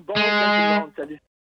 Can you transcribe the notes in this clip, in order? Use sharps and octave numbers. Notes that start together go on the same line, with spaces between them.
G#3